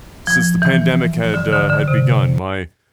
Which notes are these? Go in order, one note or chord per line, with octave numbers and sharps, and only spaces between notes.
F3
E3
D3
D3
D3
C3